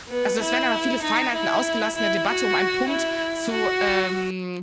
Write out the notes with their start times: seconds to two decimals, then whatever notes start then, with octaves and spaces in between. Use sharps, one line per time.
0.09 B3
0.40 E4
1.03 D#4
1.33 E4
1.96 E4
2.27 F#4
2.89 E4
3.51 F#4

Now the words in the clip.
Also das werden aber viele Feinheiten ausgelassen in der Debatte, um einen Punkt zu ähm,